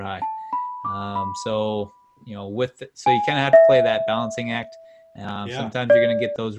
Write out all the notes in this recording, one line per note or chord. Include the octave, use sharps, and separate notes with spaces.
A5
B5
D6
B5
G#5
E5
D5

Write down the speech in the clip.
high. Um, so, you know, with, so you kind of have to play that balancing act. Um, yeah. Sometimes you're going to get those